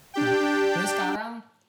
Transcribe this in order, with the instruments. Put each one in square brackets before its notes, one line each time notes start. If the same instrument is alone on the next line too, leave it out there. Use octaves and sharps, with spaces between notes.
[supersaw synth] D4 G4 G5